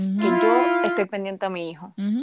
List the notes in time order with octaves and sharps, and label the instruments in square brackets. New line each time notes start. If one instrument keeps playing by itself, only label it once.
[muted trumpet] E4 [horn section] F4